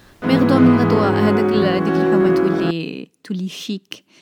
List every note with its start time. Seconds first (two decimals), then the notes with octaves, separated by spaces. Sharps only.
0.22 G#2 E3 G#3 B3
0.54 G#2 E3 G#3 B3
0.88 G#2 G#3 C#4 F#4
1.20 G#2 G#3 C#4 F#4
1.54 E3 C#4 F#4
1.87 E3 C#4 F#4
2.20 C#3 E3 G#3
2.54 C#3 E3 G#3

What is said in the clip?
mais غدوه من غدوه هذاك ديك الحومة تولي تولي شيك